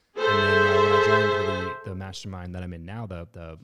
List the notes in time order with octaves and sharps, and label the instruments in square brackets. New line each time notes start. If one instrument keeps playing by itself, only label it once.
[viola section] G#4 A4 C5 E5